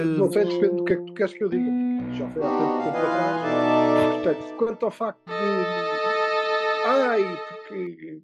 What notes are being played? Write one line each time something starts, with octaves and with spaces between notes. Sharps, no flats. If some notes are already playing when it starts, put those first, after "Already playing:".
F3
B3
B1
B3 C4 D4 D#4 F#4 G4
A#2 F5
E3 F4 B4 D#5 F5 G#5
B2 D#4 A4 D5 E5 A5
A4 D#5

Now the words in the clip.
Não sei, depende do que é que tu queres que eu diga, porque já foi há tanto tempo atrás. Portanto, quanto ao facto de. Ai, porque.